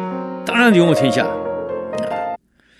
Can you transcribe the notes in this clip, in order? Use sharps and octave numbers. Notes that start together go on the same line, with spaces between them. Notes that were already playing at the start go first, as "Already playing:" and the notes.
Already playing: F#3 A#4
C4
A#3 A#4
D#5
C#5
D#4 C5 D#5
C#5 F5
F1 A#4 C#5
A#4 C#5
A3
A4 C5
A#3 C5 D#5
F5 A5